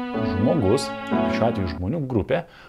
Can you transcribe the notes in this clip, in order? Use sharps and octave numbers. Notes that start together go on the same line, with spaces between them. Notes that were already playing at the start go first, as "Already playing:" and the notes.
Already playing: B3
A2 A3 C#4
C#4
A2 F#3 B3 E4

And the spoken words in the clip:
žmogus, šiuo atveju žmonių grupė,